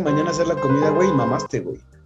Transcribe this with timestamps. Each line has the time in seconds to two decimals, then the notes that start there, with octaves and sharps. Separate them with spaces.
0.07 D3 G3 C5
0.57 C5
0.69 B4
0.82 D3 G3 G#4
0.95 C5
1.00 B4
1.19 C5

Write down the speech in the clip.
mañana hacer la comida, güey, y mamaste, güey.